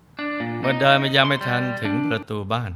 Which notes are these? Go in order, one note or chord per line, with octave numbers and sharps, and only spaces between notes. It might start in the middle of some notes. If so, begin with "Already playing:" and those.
D4
A#2
D#4
C6
G3
D4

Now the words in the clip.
เมื่อเดินไปยังไม่ทันถึงประตูบ้าน